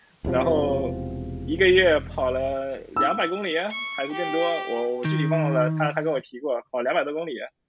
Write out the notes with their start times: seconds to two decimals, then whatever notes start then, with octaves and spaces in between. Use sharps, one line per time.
0.25 E1 E2 C3 F3
2.96 E6
3.70 C#6
4.12 G4
5.05 D#3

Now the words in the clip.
然后。一个月跑了两百公里还是更多，我我具体忘了，他他跟我提过跑两百多公里，